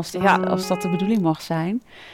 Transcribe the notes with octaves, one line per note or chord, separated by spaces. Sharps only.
F#3
G#4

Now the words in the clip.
Als dat, Ja. als dat de bedoeling mag zijn.